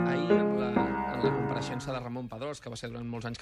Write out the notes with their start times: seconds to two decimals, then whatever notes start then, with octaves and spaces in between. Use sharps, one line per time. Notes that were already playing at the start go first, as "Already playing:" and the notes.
Already playing: A#2 F3
0.30 G#3
0.76 C2
1.23 C#3